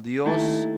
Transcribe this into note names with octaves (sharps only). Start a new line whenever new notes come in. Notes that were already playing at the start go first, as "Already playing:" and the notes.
D#2 D#3 A3 E4 A4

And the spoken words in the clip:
Dios